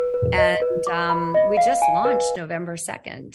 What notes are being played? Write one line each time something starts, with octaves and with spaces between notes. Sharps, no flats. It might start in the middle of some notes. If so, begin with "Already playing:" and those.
Already playing: B4
B4
D#5
B4
D6
B5
D#5
F5
G#5
B4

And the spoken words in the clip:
And um, we just launched November 2nd.